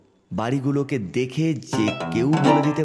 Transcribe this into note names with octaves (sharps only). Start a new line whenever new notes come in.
C3
E5
E2
D3 F#3
C4 C#4 E4 D5 G5 A#5
D3